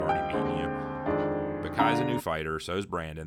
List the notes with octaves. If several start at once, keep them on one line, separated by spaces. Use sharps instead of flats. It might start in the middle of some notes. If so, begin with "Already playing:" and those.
Already playing: F2 D3 G3 A#3 D#5
G5
D#2 D3 G#3 C4
F2 D#3 G#3 D4
D3 G#3 D4 F4 A#5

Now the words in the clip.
already beaten you. But Kai's a new fighter, so is Brandon.